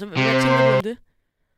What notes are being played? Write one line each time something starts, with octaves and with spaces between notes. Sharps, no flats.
C3 C5